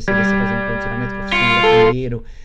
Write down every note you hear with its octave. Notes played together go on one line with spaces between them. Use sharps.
G3 G#6
F4 C#7
A4